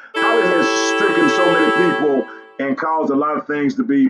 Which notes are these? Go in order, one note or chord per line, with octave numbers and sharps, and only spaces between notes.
E4 G4 A4 C#5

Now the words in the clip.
how it has stricken so many people and caused a lot of things to be